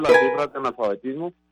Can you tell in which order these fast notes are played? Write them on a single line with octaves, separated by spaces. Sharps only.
B4 A#4 G#5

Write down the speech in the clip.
las cifras de analfabetismo